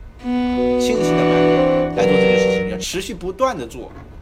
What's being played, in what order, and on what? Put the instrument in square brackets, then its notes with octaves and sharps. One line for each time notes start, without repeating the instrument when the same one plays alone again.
[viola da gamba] B3
[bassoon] B2
[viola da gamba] E3 D4 F#4
[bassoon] C4
[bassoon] G2 [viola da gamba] F#3 A#4